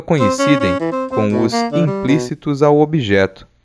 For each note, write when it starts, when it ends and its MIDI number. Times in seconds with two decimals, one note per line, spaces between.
0.20 0.33 60
0.39 0.59 61
0.60 0.76 61
0.80 0.90 52
0.92 1.06 60
1.11 1.25 60
1.32 1.47 47
1.52 1.67 58
1.72 1.82 50
1.87 2.05 55
2.08 2.26 47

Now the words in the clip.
coincidem com os implícitos ao objeto.